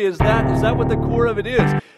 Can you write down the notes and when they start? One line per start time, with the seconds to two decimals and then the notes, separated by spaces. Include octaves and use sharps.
0.20 D1 C3
1.59 D3 G3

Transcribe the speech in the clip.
Is that, is that what the core of it is?